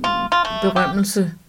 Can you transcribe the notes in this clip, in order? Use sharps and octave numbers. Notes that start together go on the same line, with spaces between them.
F4
F4
A3
G4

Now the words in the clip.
berømmelse.